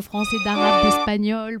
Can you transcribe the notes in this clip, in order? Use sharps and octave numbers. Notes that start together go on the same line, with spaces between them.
D#6
D4 F#4 A4 D6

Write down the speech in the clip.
français, d'arabe, d'espagnol